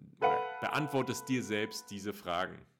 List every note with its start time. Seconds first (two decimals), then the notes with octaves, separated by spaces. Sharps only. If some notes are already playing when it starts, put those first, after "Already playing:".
0.21 A4 B4 F5 F#5